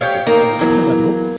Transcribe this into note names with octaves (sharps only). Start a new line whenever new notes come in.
G4 C#5 F5
A#3 D#4
E2 F#3 E4